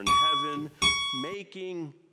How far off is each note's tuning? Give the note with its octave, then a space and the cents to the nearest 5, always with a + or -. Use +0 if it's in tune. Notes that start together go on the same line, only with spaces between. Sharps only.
C#6 +40
C#6 +15